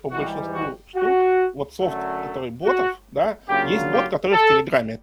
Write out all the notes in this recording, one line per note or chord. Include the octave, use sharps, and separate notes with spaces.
G#2 E3 G3 F#4
F#4
F#4
F#2 D3 F#3 A3
F#4
C#3 F#3 A#3 D4 F4 G4
G4
A4